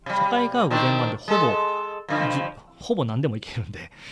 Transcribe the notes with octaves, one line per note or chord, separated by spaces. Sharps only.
C3 G3
D#3 C4 D4
G#3 A4
G2 D3 F3